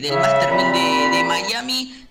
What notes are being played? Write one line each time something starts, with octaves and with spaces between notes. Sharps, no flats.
C#3 E5
A#2 G3 C4 A#5 B5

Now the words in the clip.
del Master 1000 de, de Miami.